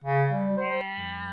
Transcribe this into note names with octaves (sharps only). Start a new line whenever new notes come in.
C#3
G3
C5